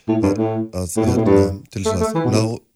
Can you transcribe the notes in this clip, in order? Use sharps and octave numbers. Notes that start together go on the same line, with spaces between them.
A2
G2
A2
A2
B2
A2
G2
A3
A3
E3
B2
A2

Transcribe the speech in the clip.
að, að hérna, til þess að ná